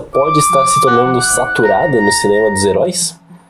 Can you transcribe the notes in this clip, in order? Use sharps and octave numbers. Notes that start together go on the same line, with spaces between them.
D6
F#5
A#5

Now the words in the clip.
pode estar se tornando saturada no cinema dos heróis.